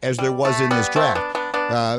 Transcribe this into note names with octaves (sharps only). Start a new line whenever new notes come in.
G3
A3
G3 B3
A3 C4
B3 D4
B3 D4
B3 D4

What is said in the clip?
as there was in this draft. Uh,